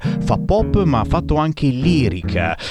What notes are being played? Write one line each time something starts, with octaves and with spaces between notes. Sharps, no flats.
C#3 E3 G3 A#3
D#2 C#3
E2 B2 D#3
F2 G#2